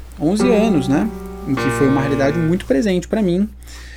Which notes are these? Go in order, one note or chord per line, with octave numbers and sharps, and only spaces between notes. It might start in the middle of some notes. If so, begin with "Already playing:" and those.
F#3 G3 G4
A#2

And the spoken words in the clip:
11 anos, né? Em que foi uma realidade muito presente para mim